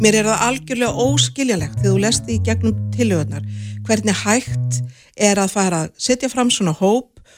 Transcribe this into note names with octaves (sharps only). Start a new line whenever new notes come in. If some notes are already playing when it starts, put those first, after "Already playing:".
Already playing: D#3
C#3
B2
A2
B2
C#3
A2
F#2
G#2
B2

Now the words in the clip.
Mér er það algjörlega óskiljanlegt þegar þú lest í gegnum tilhjóðnar hvernig hægt er að fara að setja fram svona hóp